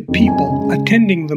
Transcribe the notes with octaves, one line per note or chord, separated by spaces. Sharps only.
F2 D#3 F#3
F#2 G#5
C#3 G#3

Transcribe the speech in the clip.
people attending the